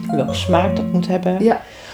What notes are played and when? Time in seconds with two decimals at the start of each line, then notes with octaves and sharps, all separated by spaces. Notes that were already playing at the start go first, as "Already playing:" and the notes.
Already playing: F3 A3
0.09 F5
0.28 F#2 C#5
0.67 F3 A3